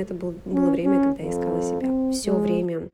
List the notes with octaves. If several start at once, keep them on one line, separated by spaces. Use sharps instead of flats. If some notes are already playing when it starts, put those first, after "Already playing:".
C#4
C#4
F2
C4
G#3